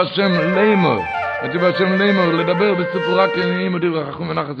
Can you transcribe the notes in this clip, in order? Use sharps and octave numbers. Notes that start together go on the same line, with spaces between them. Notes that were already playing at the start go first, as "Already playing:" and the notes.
C5
D5
C5
A4
G5
A5
G5
F5
D5
A#4
C5
D5
D5
C5
A#4
A4
A#4
C5
A#4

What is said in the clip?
השם לימור. הציבו השם לימור, לדבר בסופו רק עניינים ודברי חכום ונחס